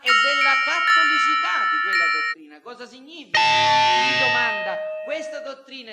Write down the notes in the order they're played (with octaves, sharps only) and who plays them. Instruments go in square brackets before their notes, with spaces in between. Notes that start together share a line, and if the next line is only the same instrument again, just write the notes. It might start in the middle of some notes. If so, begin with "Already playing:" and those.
[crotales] E6 F6 A#6 C#7 F7
D7
E6 A6
A#6 D7
[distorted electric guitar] D#5 A5